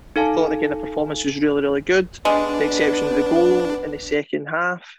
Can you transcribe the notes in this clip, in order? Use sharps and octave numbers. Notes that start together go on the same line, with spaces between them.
D#4 A4 F5 G#5 A5
G3 G#3 B3 D4